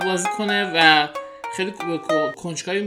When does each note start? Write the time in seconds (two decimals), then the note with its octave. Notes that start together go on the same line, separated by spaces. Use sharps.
0.01 G5
0.25 G#4
0.48 F#5
0.81 D#4
1.15 C#5
1.44 A#4
1.80 G4
2.09 D#5